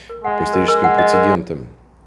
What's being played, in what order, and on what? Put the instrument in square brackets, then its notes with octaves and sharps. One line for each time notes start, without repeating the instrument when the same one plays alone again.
[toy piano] A#4
[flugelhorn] G#3 [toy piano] F#5
[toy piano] D#5
A#4
[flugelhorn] G#3 [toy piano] A#4
[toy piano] F#5
D#5
A#4